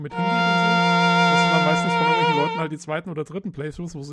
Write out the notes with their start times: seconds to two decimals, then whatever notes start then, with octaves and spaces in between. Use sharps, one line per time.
0.14 F3 A#4 F5
1.87 A#4